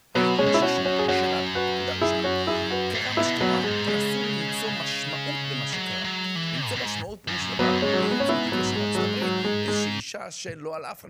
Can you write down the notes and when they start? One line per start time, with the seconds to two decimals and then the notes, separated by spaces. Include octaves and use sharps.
0.15 B2 F#3 B3
0.39 G#3 C#4
0.46 B2
0.54 E4
0.62 C#4 F#4
0.78 F#2
0.85 C#4 F#4
0.99 G#4
1.08 F#2 C#4 F#4
1.55 F#4 B4
2.01 E4 G#4
2.24 C#4 F#4
2.47 E4 G#4
2.70 F#4 B4
2.94 G#2
3.17 B3 E4
3.25 B2
3.41 F#3 B3
3.56 G#2
3.64 G#3
3.87 C#3 G#3
5.73 F#3
6.05 F#3
6.36 E3
6.66 G#2
6.76 B2
6.86 G#2
7.28 F#2
7.59 G#2 F#3 B3
7.72 F#2
7.82 G#2 G#3 C#4
7.94 F#3
8.02 G#3
8.11 B3
8.20 C#4
8.28 B3 E4
8.52 F#3 B3
8.76 G#3
8.95 F#3
8.98 G#3
9.22 F#3
9.45 G#3
9.68 G#3